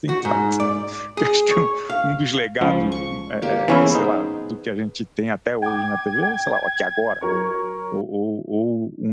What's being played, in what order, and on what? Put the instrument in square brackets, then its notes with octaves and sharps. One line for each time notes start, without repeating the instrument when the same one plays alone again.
[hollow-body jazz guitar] F#4
G#2
D5
G#4
C#5
F5
[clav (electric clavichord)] C#2 F3
[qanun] C#6
A#3 G4
[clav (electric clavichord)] E3 C#4 E4 [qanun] B3 G#4 C5
[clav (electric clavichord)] D#4
[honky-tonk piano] G5 D6 [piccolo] G#6
[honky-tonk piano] G5
F#3 A#4 C#6